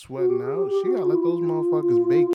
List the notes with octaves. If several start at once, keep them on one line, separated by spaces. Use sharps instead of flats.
F#4
G4
G#4
G4
G4
F#4
F#4
F4
E4
F4